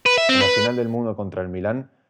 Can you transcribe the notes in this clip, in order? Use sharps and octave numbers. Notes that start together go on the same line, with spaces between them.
B4
E5
C4
B4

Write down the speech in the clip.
En la final del mundo contra el Milán,